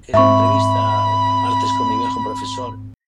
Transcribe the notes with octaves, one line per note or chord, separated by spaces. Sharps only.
G#2 C4 E5 B5 C#6